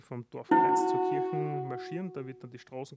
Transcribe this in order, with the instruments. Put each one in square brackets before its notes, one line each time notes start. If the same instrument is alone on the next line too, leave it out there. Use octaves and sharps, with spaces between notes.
[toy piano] E4 [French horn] F#4